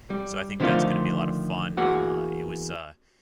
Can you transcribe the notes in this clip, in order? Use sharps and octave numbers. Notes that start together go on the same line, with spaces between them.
G3
D3 D#3 F3 A3 D4 F4
E2 A#3 F#4 F#5